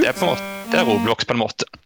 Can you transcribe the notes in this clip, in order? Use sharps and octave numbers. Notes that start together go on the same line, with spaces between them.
G3
A#3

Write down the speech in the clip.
det er på en måte det er Roblox på en måte.